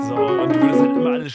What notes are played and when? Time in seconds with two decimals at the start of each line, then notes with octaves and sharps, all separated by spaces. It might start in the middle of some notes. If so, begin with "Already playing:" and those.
Already playing: C#4
0.16 G#4
0.28 F#4
0.38 E4
0.50 D#4
0.61 C#4
0.73 B3
0.79 C#4
0.96 B3